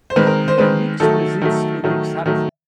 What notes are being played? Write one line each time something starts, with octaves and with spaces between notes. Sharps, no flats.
C5
D#3 G#3 C4 B4
A#4
C5
D#3 G#3 C4 B4
D#3 F#3 A3 A4
D#3 F#3 A3
D#3 F#3 A3
D#3 F#3 A3